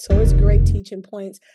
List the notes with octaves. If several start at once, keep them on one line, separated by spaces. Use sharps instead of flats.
F1 D#2